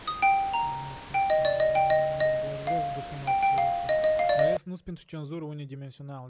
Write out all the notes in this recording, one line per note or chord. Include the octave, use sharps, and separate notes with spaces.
D#6
G5
A#5
G5
D#5
D5
D#5
G5
D#5
D#5
F5
G5
G5
F5
D#5
D#5
F5
D5
D#5